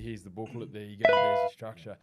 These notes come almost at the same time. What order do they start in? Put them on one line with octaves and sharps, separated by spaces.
E5 B4 B5 F5